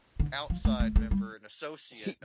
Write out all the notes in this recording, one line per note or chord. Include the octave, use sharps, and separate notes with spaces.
D3
F3
A3
A3
A3
G3